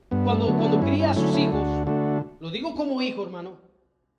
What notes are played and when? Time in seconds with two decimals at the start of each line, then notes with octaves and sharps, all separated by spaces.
0.11 G2 B3
0.30 A3
0.47 D3 F#3 A3 B3
0.58 E4
0.64 B3 D4
0.82 G2 C#4 E4
1.00 C#4 E4
1.16 D3 F#3 A3 C#4 E4
1.34 C#4 E4
1.52 D2 D4 F#4
1.87 D3 A3 D4 F#4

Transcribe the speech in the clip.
cuando, cuando cría a sus hijos, lo digo como hijo, hermano.